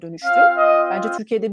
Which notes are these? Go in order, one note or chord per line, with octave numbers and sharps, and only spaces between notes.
C4 F4 F5
D#5